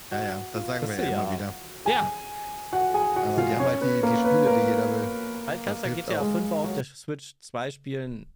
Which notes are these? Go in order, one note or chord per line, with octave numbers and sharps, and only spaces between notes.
F#4 F#5
F4 F5
F#4 F#5
G#4 G#5
F#4 F#5
G#4 G#5
F#4 F#5
F4 F5
C#4 C#5
B3 B4
A#3 A#4
B3 B4
A#3 A#4
G#3 G#4
F#3 F#4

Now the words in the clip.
Ja, ja, das sagen wir Kriegst ja immer ja. wieder. Ja. Aber die So. haben halt die, die Spiele, die jeder will. Bald kannst das du GTA auch. 5 auf der Switch 2 spielen.